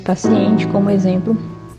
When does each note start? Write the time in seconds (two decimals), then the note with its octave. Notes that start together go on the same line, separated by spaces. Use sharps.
0.24 A2 G3 A3 D#4 F#4
0.35 C4
0.46 F#3
0.57 E3